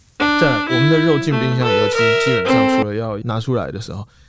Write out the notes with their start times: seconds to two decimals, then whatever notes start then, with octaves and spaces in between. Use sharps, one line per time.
0.20 D4
0.69 E4
1.31 A3
1.63 A4 B4
1.95 A#4 E5
2.45 C4 A4